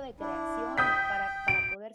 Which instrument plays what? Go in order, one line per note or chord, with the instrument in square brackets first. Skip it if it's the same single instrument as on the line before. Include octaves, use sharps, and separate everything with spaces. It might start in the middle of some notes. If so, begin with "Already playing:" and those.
[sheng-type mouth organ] D4 E4
[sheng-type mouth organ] G5 [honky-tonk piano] D#6 G6 B6
[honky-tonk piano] D7